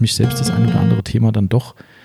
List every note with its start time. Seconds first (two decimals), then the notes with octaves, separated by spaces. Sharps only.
0.23 C3 A#3
0.46 F3 A#3
0.67 F3 A#3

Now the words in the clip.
mich selbst das ein oder andere Thema dann doch